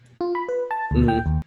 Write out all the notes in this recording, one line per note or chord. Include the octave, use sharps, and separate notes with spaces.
F4
B5
B4
A5
D2
G5
D#2